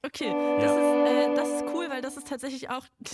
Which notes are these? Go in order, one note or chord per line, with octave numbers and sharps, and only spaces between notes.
B3 D4